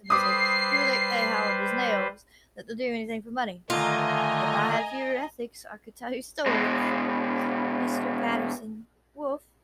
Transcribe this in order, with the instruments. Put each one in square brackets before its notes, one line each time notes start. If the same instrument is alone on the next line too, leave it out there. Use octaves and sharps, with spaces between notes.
[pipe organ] G3 B4 C5 [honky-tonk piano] D6 D#6 [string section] C7
[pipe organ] D3 D#3 [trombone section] A3 [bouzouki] F4 [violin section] D#5 G#5 A#5
[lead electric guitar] B2 G#3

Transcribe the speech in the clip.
Emma said, people think they hard as nails, that they'll do anything for money. If I had fewer ethics, I could tell you stories. Mr. Patterson Wolf